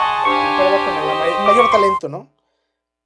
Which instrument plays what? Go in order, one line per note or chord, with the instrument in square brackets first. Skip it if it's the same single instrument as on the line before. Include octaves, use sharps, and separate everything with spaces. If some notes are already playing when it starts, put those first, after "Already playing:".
Already playing: [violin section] G#4 D#5 F#5 A5 [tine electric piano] C6 C#6
[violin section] D4 G4 C5 F5 G#5 [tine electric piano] C#6
[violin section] G4 C5 D#5
[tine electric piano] D6
C#6
C6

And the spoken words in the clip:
el con el, mayor talento, ¿no?